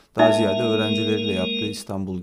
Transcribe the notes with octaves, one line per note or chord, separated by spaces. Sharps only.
G#3 A#3 D#4 A#4 E5 G#5